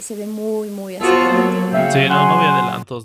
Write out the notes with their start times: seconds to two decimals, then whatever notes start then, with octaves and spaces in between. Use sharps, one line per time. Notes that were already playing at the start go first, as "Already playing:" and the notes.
1.00 D#2 B3 F4 F#4 A4 C5
1.31 F#3 A#3
1.72 C#3 F#3 E5 F5 G5
2.10 F#5 G#5 C6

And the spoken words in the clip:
se ve muy, muy así prometedora. Sí, no, no vi adelantos